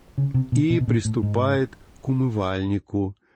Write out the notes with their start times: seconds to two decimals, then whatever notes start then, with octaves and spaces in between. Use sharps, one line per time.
0.18 C#3
0.34 C3
0.52 B2
0.70 B2
0.81 B2
0.88 A#2
1.05 A2
1.23 G#2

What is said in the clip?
и приступает к умывальнику,